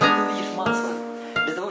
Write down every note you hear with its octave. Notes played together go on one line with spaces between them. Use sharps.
G#3 B3 D4 G#5 A#5
A#3
F5